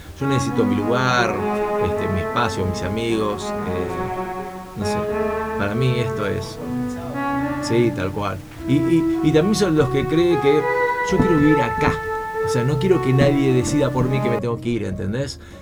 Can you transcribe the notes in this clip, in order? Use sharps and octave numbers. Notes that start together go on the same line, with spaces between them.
C#4
B3
G#3
F#3
G#3
A3
G#3
F#3
G#3
F#3
G#3
A3
A3
B3
C#4
D4
E4
F#4
F#4
G#4
B4
A4
A4
A4
F#4
E4
D4
G#3